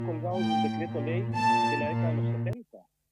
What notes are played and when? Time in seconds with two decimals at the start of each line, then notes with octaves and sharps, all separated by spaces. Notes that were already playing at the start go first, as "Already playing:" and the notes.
Already playing: A#2
0.35 A2 G5
0.85 A#2
1.36 A#2 A5
1.87 A#2